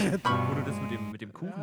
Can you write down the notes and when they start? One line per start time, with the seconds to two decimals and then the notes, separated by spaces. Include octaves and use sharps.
0.25 G2 B2 F3 B5 C#6
0.67 G#3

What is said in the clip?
wo du das mit dem, mit dem Kuchen Ja.